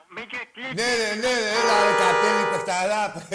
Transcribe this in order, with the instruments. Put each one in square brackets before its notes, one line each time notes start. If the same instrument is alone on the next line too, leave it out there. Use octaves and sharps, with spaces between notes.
[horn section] G4 G#4 A#4 B4 D5